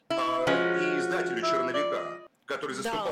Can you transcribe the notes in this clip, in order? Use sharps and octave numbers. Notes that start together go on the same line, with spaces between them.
E4
F3 G#3 C#4 F#4
E4
D5
D#5